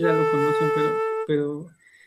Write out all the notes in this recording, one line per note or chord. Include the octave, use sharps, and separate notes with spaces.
A4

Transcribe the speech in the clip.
ya lo conocen, pero, pero